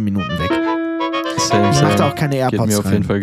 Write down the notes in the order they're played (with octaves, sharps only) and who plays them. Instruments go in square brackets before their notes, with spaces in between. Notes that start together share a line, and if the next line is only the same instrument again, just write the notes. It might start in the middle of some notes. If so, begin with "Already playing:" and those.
[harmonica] D#5
D5
C#5
[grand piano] E4 [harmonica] A#4 C5
[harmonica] A4 B4
B4 C#5
C#5 D#5
C5 D5
B4 C#5
[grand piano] F4 [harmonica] B4 C#5
[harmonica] B4 C#5
C5 D5
C#5 D#5
C#5 D#5